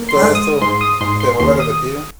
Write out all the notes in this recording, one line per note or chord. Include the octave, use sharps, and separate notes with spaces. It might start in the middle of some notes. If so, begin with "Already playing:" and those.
Already playing: A#3
C6
G#2
D#6
G#2 C6
D#6
G#2 C6
C6
D#2 C6
D#6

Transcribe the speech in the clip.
Todo Ah. esto se vuelve a repetir.